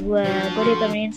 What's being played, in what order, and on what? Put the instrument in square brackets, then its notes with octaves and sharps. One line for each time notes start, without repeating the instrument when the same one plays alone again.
[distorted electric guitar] F3 [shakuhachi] F#4 [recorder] C5
[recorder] A4 [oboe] C6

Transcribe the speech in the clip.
gue. Gue ditemenin